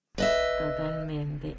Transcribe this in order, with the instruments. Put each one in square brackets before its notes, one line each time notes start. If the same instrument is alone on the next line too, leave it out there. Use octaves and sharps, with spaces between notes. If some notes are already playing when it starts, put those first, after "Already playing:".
[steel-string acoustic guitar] B4 D#5 E5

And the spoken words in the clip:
Totalmente.